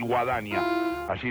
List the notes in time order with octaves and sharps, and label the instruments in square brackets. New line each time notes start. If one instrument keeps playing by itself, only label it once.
[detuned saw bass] E4 [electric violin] F4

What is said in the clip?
guadaña. Allí